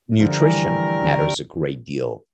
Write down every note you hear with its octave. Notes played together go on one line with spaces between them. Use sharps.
D3 F3 A3 D4 G4 A#4
E3 G3
D3 F3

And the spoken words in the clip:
Nutrition matters a great deal.